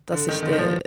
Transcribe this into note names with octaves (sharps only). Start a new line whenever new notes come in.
D3
D#3
D#3
D3
D#3
F3